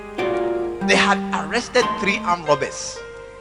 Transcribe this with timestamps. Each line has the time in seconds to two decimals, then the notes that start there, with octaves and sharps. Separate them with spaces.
0.18 F4 F#4 D5
0.81 G3
1.82 A3 D#5 C6